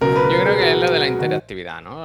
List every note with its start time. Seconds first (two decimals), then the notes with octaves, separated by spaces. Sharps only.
0.01 C#2 B2 F#3 A#4
0.16 B4
0.46 G#4
0.60 F#4
1.19 D#3 F#3 F#4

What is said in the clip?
Yo creo que es lo de la interactividad, ¿no?